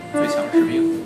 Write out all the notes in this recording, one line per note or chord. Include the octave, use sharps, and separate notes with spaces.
D4
E4